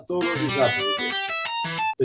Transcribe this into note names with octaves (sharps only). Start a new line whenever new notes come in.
A#3
C3
G3
B3
D5
B3
G4
E5
A#5
E3
A5